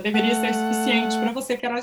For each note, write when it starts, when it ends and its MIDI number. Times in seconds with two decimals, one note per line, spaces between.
0.14 1.28 57
0.14 1.28 78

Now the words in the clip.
deveria ser suficiente para você querer